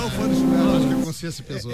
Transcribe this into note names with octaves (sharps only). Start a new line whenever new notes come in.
E3 G3 A3 C4 C#4